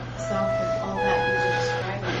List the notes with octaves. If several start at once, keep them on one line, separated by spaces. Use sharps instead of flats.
E5
B4 G#5